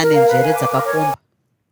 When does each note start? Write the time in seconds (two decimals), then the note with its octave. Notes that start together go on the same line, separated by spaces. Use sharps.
0.02 A#4
0.15 F5
0.28 B4
0.42 G#5
0.54 D6
0.71 A#4
0.85 C#5
0.97 G#5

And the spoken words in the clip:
ane njere dzakakomba.